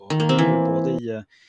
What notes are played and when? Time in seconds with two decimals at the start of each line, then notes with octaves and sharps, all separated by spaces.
0.10 D#3
0.20 A#3
0.29 C4
0.38 E3